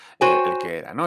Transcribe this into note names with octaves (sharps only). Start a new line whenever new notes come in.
F#4 C5 C#5 G5 G#5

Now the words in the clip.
eh, el que era, ¿no?